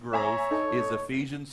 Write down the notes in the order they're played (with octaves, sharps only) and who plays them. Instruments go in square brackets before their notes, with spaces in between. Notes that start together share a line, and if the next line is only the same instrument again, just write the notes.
[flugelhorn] C#5 [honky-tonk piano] E5 G#5 A#5
[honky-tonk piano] D#4 A4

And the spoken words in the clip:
growth is Ephesians